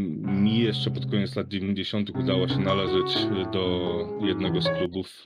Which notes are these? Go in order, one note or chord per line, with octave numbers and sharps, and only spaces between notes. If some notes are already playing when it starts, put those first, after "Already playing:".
C3 G#3 F#5
C3
C#2
C#6
F#4
A2
F#2
G#3
G#2
E2
C#5